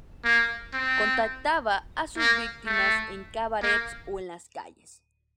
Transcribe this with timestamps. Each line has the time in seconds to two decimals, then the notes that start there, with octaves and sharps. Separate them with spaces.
0.25 A#3
0.73 C4
2.18 A#3
2.66 A3
3.62 A#3